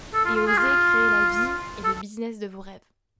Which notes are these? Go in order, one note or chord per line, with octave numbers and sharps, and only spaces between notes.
A4
F4
F4
G#4
F4
A4